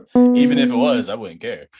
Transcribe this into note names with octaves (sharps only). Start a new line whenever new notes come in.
B3